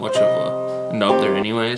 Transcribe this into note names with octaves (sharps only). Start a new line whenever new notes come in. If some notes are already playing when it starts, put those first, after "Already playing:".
C5
F2 C3 G3 D#5
D#3 C4 F4 G4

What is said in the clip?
much of a nub there anyway.